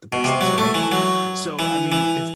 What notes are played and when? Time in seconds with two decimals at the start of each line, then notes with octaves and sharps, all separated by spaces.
0.13 B2
0.24 C3
0.41 F#3
0.58 A3
0.74 E3
0.92 F#3
1.59 E3
1.92 E3